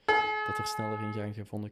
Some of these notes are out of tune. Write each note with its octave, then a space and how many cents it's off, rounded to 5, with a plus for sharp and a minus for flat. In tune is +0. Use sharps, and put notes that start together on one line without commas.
G#4 +45 G#5 +0